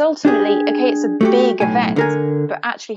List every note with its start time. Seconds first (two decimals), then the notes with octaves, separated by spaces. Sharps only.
0.25 D4 G4 G#4
1.21 A3 F#4 G4
1.60 B1 A2 G#5
1.96 D3 A#4 G#5